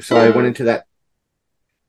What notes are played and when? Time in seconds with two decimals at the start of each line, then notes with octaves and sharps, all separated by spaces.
0.11 E4
0.15 A#4
0.19 A4
0.24 G#3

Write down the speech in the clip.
So I went into that